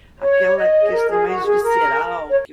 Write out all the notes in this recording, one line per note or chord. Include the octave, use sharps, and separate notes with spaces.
C#5
D#5
G#4
A#4
G#4
F#4
G#4
A#4
C#5